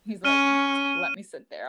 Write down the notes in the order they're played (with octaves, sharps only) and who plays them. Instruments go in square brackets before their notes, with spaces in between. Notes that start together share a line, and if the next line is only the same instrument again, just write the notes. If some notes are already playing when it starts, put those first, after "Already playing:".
[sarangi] C#4 [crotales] F6 D#7